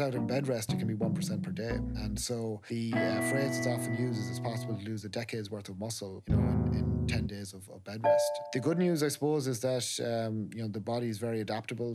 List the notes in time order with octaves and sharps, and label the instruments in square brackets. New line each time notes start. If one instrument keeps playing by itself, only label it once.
[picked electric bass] F#3 A#3 D4
C#3 F#3
C#3 E3 F#3 G3
A#1 A3 B3
[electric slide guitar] B2 E4
[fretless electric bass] D#2 G#2 B2
[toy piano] D5 F5 A5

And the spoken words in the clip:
out in bed rest it can be one percent per day. And so the uh, phrase that's often used is it's possible to lose a decade's worth of muscle you know in, in 10 days of, of bed rest. The good news, I suppose, is that um, you know the body is very adaptable.